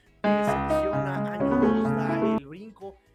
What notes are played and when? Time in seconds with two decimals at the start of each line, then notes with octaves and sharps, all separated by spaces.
0.24 G#3
0.47 C#2
0.70 D#4
0.93 C#3
1.16 G#3
1.40 C#2 C#4
1.51 B3
1.62 A3 C#4
1.85 C#3
2.09 E4
2.22 A3